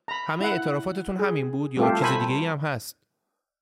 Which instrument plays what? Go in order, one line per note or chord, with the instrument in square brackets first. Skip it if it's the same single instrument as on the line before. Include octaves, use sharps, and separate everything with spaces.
[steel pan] A#5 B5
E4 F#5
G#4
G3 A3 C4 F4 G4 A4
A4 A#4 C5 G#5 B5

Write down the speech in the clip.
همه اعترافاتتون همین بود یا چیز دیگه ای هم هست؟